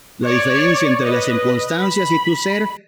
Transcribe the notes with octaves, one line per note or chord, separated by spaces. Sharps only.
C#5 D5
B4 D#5
B5